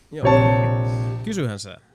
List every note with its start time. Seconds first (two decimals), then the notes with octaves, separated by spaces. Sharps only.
0.22 A#1 C3 C#5 A5